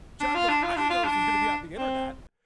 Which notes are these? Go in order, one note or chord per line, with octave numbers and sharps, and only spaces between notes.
D4
F4
D4
F4
D4
F4
D4
C4